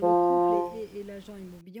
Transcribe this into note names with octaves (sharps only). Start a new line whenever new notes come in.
F3